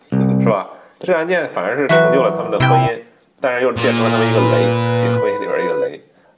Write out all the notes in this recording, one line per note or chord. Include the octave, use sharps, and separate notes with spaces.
C2
E3 F#3 F#4 B4 E5
C3 E4 G5
A#2 A#3
B4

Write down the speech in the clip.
是吧？这案件反而是成就了他们的婚姻，但是又变成了他们一个雷，一个婚姻里边一个雷。